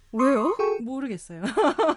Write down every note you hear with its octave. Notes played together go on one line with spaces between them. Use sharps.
C6 C#6 D#6
F#4 G#4 A4 G5 C#6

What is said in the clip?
왜요? 모르겠어요.